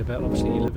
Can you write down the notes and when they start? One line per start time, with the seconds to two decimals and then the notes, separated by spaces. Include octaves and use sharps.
0.18 D#3 F#3 G#3 B3 D#4 G#4
0.33 F#3
0.48 A#3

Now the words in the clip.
about, obviously, you live